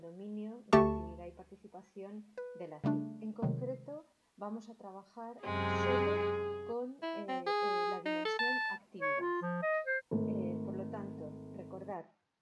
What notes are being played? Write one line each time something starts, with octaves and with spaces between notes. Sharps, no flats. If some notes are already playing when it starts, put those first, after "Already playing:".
D2 A3 G4 A5 C#6
B4
C#3 G3 A3 D4
C3 D#3 F#3 G#3
F#2 C3 G#3 G#4
E4
C4
G#4
D#4
A4
A5
C#5
F4
F3
D#5
C5
G#1 A3